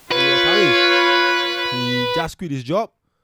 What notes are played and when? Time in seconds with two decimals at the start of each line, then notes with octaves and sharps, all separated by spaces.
0.11 F4 B4 C#5